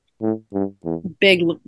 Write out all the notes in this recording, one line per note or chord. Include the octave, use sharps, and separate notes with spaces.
A2
G2
E2